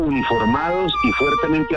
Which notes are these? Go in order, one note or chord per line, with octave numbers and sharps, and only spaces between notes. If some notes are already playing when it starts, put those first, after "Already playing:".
A#5
G#4
D6
A#4